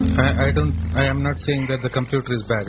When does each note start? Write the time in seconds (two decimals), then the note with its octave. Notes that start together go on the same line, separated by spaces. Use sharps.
0.01 G#1 E2 A3 C4